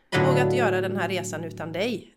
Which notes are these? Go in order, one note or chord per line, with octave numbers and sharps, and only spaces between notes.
A2 D3 F#3 F4 D#5 B5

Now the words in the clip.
vågat göra den här resan utan dig.